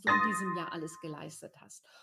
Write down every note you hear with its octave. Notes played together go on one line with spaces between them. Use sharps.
C6 D#6 A6 A#6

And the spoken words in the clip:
du in diesem Jahr alles geleistet hast.